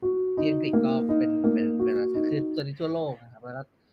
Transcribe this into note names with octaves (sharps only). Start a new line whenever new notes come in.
F#4
D#4
A#3
D#4
A#3
F#4
D#4